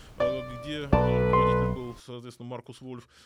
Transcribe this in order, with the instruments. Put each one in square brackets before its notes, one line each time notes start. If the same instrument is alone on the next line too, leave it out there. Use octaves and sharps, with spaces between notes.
[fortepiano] D5
[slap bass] B1 B2 [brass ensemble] A4 B4 [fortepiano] D5 A5
[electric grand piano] C6